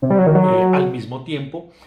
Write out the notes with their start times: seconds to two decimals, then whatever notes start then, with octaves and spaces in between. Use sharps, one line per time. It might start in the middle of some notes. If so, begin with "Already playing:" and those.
0.02 C3
0.10 G3
0.18 F#3
0.27 D#3
0.35 F#3